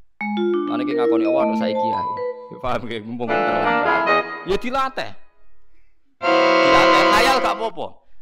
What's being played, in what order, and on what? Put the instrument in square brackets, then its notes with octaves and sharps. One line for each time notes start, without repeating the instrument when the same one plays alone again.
[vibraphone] G#3
F4
D4
D4
A#4
E4
D#5
A3
C5
A5
B5
B4
[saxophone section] E3 A3 D4 F4 A4
A#3 D4
F2 E4 F4 G#4
E2 D#5
[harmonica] F#3 B3 F5 [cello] E4 C5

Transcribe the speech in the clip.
Lan iki ngakoni Allah tok saiki ae. Ya paham ge mumpung terlambat. Ya dilatih. Dilatih khayal gak apa-apa.